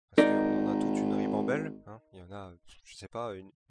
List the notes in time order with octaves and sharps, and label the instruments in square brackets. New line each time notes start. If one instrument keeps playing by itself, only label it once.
[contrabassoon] G#1 [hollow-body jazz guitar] D#4 A#4 D5